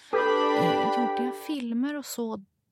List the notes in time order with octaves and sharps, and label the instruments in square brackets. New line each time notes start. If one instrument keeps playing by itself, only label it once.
[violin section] D4 B5 [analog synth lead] G4 [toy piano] A4 B4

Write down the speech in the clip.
eh, Gjorde jag filmer och så